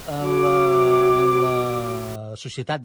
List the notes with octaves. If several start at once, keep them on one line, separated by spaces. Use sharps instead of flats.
F#3 D6